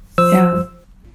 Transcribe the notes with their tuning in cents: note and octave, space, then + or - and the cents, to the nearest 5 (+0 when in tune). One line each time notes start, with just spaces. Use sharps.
F3 +0 C5 +0 E6 -5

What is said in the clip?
ja.